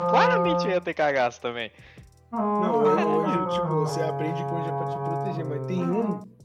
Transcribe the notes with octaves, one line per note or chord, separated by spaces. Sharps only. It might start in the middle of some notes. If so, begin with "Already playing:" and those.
Already playing: F3
A#3
G#3
A#3
F#3
G#3
F#3
F3
D#3
C#3
C#3
C#3
C3
C4
A#3
G#3